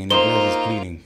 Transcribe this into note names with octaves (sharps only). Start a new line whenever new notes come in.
A#3 D#4 F4 C5 G7